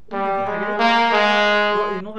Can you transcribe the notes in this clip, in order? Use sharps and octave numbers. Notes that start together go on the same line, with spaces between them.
G3
G#3
A#3
G#3